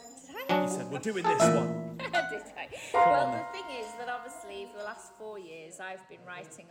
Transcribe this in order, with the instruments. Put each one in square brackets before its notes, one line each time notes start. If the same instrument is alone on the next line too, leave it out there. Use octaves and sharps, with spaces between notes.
[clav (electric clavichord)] F#3 D4 [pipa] G#3
[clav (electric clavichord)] G#4 A4
[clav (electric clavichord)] A1 A#2 [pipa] B4 E5
[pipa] F#5
[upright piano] B4 F5 A#5 C6